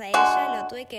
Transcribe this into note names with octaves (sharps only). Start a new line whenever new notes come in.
D3 G#3 F#4